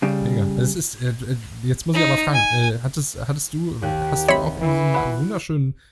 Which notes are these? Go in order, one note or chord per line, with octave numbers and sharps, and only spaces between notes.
C#3 G3
D#4
G#5
D#2 G4 F#6
C4 C#5 D#5 E5 B5
E3 E4
E4 F#5 F#6